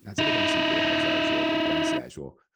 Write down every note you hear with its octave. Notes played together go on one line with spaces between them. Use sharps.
D#4 E4